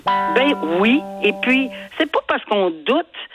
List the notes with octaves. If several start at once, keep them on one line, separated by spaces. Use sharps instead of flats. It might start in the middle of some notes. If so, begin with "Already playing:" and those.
G3 F#5 B5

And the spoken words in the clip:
ben oui. Et puis, c'est pas parce qu'on doute